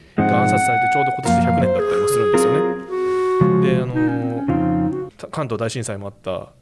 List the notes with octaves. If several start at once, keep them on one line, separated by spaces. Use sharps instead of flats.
G#2 F3 G#3 C4 D#4 F#5
F#2 F3 A#3 F4 A#4 F5
F5
C5
G#4
F#3 C4 F4 A#4
F#4
C#3 F3 G#3
D#4
C#4
C4
C#4
F2 C#3 F3 C4 D#4 F4
F#4